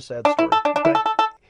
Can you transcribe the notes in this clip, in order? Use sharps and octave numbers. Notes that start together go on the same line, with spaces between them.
D4
E4
A4
D4
D4
E4
A4
A4
A4